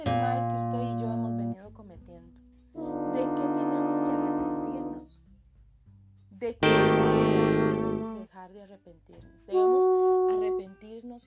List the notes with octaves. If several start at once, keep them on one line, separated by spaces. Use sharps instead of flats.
A#2
D3 B3 D4 D#4 F4
G#1 D#3 A3 G4 A4
F#4